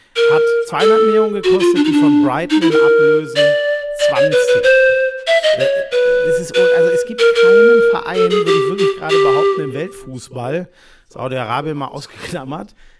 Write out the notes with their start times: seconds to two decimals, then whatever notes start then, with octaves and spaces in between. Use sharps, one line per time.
0.16 A#4
0.80 A4
1.44 F#4
1.60 F4
1.76 D4
1.85 D#4
1.92 D4
2.50 D#4
2.61 E4
2.71 A#4
3.36 D5
4.00 D5
4.15 C#5
4.32 B4
4.48 B4
4.63 C5
5.27 E5
5.43 D#5
5.60 C#5
5.91 B4
6.55 B4
7.19 A#4
7.35 A#4
8.15 A4
8.30 G#4
8.46 G4
8.78 G4
9.10 G4